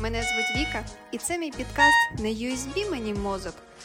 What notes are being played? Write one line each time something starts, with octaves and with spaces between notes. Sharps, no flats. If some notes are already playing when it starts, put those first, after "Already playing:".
F#5
A#5